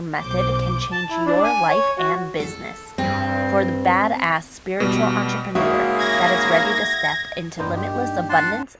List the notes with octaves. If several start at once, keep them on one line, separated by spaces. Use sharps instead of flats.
B1 C5 D6 G6
A5
E4
D4
G#5
C#5
F#4
A4
G2 C4
B2 G3
G#2 C#3 A#3 F#4 E5 F#5 D#6
G#6 A#6
G2 A#3 B3 D#4 C5
G4
F#5 A5 C6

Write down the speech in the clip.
Method can change your life and business. For the badass spiritual entrepreneur that is ready to step into limitless abundance